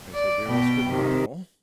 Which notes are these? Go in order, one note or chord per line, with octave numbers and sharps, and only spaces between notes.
D5
B2 G5
C3 D#3